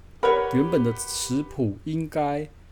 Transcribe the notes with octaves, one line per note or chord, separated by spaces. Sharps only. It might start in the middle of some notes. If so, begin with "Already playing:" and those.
G4 A#4 B4 C#5 F#5 B5